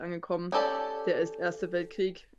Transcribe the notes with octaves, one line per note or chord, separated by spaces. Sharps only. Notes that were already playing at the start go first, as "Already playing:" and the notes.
C#4 G4 A4 D5 A5